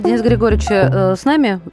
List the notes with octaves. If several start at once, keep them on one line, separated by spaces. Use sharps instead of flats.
F4
B1
D2
F5
C3